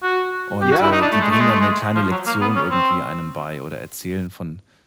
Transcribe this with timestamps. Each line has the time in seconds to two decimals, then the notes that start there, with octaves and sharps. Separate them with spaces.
0.02 F#4
0.62 G4
0.71 F#4
0.82 E4
0.92 D#4
1.02 D4
1.12 A3
1.21 G#3
1.31 A3
1.40 G#3
1.51 A3
1.61 G#3
1.95 F3
2.11 F#3
2.26 A#3
2.41 B3
2.55 C#4
2.71 C4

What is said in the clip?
Und Ja. äh, die bringen dann eine kleine Lektion irgendwie einem bei oder erzählen von